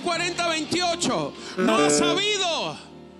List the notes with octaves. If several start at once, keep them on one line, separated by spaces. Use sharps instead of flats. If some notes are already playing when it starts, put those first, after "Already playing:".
F#3
A3
D3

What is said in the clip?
40, 28. No has sabido